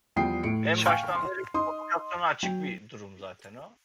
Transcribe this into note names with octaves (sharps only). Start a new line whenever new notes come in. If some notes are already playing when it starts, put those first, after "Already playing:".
E2 F3 G3 G5 D#6 C7
A2 C#7 D7
F5 G5 G#5 C#6 F6
C6
D#4 C6 D#6
F#3 G5